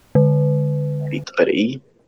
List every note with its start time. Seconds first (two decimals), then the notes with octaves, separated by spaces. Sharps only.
0.15 D3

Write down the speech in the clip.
Eita, peraí.